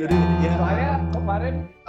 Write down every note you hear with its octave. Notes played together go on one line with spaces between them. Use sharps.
E2 F3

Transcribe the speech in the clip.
Jadi ya Soalnya eh, kemarin, apa?